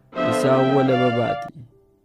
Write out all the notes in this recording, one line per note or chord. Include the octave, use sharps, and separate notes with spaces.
D3 F3 B3 D4 C5 E5
E5 G5
D5 F5